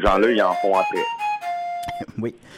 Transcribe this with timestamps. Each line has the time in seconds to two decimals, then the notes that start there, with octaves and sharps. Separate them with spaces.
0.13 C5
0.26 C#5
0.38 D#5
0.50 F5
0.74 G#5
0.95 A#5
1.19 G#5
1.41 F5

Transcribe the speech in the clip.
gens-là, ils en font après. Oui.